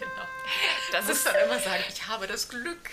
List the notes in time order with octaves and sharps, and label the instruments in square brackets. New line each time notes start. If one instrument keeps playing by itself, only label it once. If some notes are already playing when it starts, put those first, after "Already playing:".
[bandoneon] C5
[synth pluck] D5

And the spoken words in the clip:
Genau. Das ist dann immer sagen, ich habe das Glück.